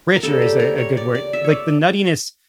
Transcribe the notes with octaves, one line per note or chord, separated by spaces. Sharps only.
A#4
C#3 G3 A#3 A4
G4
A#4
C#5
D5
D5
E5
C#5
D5